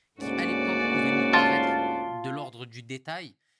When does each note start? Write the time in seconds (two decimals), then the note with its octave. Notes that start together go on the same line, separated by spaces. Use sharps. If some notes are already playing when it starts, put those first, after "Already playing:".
0.20 D2 G#2 A#3 C#4 F#4 D5
1.33 F4 A5